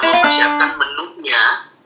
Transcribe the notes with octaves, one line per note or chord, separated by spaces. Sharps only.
E4
F4
D4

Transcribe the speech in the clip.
mempersiapkan menunya